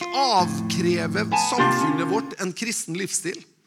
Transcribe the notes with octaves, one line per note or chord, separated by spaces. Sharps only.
F4
F2 A2
B3 G#5 A5
C3 A#3 D4 F4 G4
C#4 A#4 F5